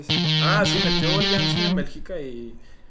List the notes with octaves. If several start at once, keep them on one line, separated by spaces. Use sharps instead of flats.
D#3
F3
D#3
D#3
G3
F3
D#3
G3
D#3
F3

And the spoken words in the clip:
o sea, ah, sí, metió gol Jansen en Bélgica y,